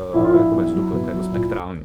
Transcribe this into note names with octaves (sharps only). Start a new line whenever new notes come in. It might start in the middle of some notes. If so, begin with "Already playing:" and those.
A#1 E4
F4
A#1 E4
B1
F#3
B2
F#3
A#2